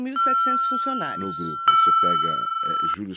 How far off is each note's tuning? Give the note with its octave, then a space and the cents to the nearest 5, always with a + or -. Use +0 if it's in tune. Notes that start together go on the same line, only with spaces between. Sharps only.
E6 +45
E6 +15